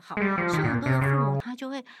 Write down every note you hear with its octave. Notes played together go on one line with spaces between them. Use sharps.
G#3
G3
F3
D#3
A#2
C3
C#3